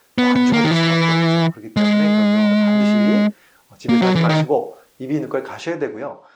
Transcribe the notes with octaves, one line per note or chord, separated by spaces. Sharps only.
B3
B3
A#3
D#3
E3
G#3
A#3
F#3
E3
D#3